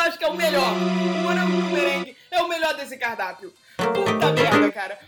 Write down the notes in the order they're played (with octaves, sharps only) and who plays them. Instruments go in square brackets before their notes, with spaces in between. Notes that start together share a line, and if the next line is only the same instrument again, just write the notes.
[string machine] F#3 F4 E5 B5 D6 D#6
[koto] F#3 A3 A#3
C5
A3 D#4 G4
D#3
C#4 E4 A4 C5 E5
G#3 C#4 D4 G4 A4 A#4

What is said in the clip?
acho que é o melhor. O morango com merengue é o melhor desse cardápio. Puta merda, cara.